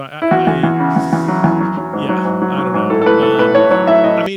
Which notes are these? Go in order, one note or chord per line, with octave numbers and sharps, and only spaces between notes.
E4
E2 F#4
E2
E2
C#3
E2
E2
F#3
E2
F#3
F#3
G#2
F#3
G#2
F#3
F#3
G#2
A2 A4
A4
A2 B4
A2 A4
A2 B4
A2 C#5
F#3 C#5
A2 E5
A2 D#5